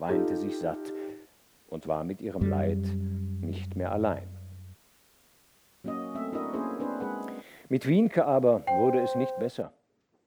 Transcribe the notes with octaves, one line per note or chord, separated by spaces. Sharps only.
D#4 F4 G4 A4
F#2 G3
F#3 A#3 C#4 F#4 D#5
A3 C4 E5
D4 E4 F#4 A#4 D#5
A#3 C#4 E4 G#4 C5
C4 D4 B4 C5
G#3 G#4 B4 F#5
C5 G5